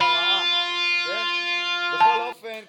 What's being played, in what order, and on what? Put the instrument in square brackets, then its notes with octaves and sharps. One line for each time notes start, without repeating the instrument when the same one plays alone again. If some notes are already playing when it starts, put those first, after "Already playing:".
[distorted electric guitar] F4 [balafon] B5
[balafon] A5